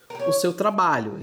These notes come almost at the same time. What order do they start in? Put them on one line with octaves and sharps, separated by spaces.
A#4 G4 C#5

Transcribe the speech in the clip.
o seu trabalho.